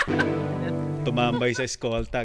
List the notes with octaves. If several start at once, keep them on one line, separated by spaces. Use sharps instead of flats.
G2 D3 D#3 B3 E4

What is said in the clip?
Ganyan. Tumambay sa eskolta.